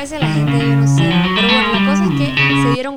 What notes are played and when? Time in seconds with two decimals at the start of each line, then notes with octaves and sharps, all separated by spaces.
0.22 D#3
0.34 D3
0.47 C#3
0.60 C#3
0.98 E3
1.11 F3
1.23 F#3
1.36 G3
1.49 A3
1.61 G#3
1.74 G3
2.11 C#3
2.24 C3
2.37 C#3
2.50 C#3